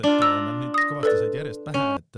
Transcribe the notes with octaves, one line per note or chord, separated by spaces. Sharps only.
D4 F4
A#5 E6
D#6 A#6
A4 B4 D5
C#4